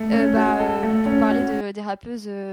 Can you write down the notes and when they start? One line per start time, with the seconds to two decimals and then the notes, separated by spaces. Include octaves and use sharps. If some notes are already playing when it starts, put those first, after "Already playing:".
Already playing: A3
0.13 C#4
0.36 F#4
0.59 A4
0.83 A3
1.06 C#4
1.30 F#4